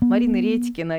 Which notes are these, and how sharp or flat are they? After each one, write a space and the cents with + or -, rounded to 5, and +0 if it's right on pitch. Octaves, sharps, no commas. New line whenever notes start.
B3 -35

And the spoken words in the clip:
Марина Редькина